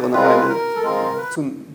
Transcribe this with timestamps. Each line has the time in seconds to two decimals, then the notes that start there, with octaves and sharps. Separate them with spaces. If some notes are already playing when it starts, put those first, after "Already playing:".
0.13 G#3 C4 F4 B4
0.23 A#4
0.31 B4
0.49 A#4
0.75 A4
0.83 G#3 C4 F4 A#4
1.18 B4